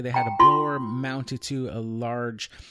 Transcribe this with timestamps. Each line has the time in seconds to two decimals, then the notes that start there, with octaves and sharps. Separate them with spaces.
0.14 G5 A#5
0.39 F4 C6